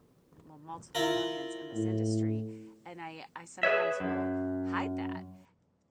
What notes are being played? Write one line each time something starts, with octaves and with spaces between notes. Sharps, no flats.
E4 F4 A#4
A2
G#4 B4 C#5 E5
F#2